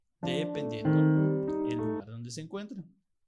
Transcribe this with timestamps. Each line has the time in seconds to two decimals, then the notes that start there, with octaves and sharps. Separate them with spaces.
0.23 F3 D4
0.54 A3
0.84 D#3 C4
1.16 G3
1.48 D#4
1.78 A3